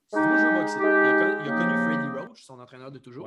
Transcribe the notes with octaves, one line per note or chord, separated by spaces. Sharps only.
G#3 D#4 G4
G#3 D#4 G4
C#3 F3 A#3 D#4 G4